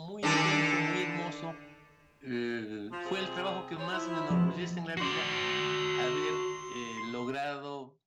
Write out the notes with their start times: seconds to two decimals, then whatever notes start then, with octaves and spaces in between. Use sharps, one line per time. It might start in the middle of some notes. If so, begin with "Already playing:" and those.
0.23 D3 D#3 A4
2.91 F3
3.04 C3 C4 G#4
3.78 F4 C5 C#5
3.92 F3 E4
4.30 B2 F3 G#3 B3
4.97 F#4 D5 C6 C7